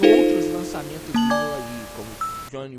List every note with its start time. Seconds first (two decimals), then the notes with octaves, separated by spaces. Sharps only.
0.03 D#4 F4 A4 C5 F5
1.14 A#3 A5 F#7
1.30 D5 G#5 D6 G#6
2.21 E6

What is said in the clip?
outros lançamentos vindo aí, como Johnny